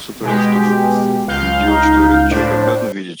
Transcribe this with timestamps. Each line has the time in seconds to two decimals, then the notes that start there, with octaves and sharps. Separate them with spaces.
0.23 B2 G#3 G4
1.27 C#2 F5 G6
1.65 D#4
2.31 A2 D4 C5